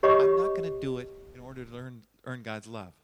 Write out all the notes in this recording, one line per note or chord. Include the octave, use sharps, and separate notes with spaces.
G4 C#5 D#5 B5 C#6 D6